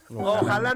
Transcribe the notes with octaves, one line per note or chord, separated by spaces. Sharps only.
G3 F#5
B2